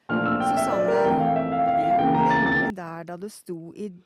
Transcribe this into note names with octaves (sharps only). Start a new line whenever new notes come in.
A#2 F3 A3 D4 F6
E6
G5
E5
D5
A#4
F2 E3 A3 G5
F5
E5
F5
F5
F5
C#3 E3 A#3 G5
A#5
A6
A6